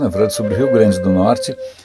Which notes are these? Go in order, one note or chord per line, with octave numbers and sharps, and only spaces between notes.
D5
D5
C5
A#4
C5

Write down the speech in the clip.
na verdade sobre o Rio Grande do Norte,